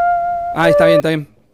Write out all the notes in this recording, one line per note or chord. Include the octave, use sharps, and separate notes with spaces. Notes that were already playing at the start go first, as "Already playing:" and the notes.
Already playing: F5
D5